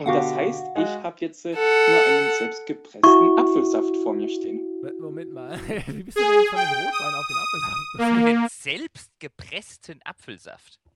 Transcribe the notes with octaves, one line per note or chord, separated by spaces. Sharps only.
B2 D3 F#4 G4 F5 F#5
G#3 F#4
A4 F#5
E4 F#4 C#6
G#4
G5
D#6
D#6
A#3